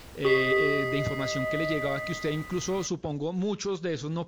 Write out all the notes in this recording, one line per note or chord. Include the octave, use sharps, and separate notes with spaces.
G4 D#5 D#6 B6 C7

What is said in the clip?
eh, eh, de información que le llegaba, que usted incluso, supongo, muchos de esos no